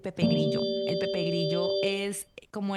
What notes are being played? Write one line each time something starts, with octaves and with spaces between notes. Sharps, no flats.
F3 A3 A#3 G4 D5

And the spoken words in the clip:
Pepe Grillo. El Pepe Grillo es como